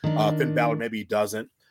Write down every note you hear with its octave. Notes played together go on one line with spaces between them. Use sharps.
D#3 D4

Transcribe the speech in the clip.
uh, Finn Balor. Maybe he doesn't.